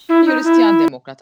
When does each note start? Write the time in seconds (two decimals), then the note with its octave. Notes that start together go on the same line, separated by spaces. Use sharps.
0.09 E4
0.26 D#4
0.44 E4